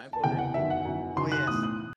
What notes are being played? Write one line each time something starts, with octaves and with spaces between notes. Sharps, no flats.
A5
F#1 E2 C3 E3 G5
F#5
G1 F#2 D#3 E5
F#5
G1 F#2 E3
F#1 F#2 D#3 C6
F#6
B1 A2 E3 D#6
F#6